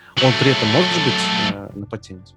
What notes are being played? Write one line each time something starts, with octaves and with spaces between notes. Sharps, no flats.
F#3 A3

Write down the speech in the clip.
Он при этом может быть э, на патенте?